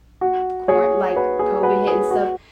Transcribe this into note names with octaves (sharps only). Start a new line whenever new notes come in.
F#4
G#4 C#5
F#4 B4
G#4
F#4 B4
G#4
F#4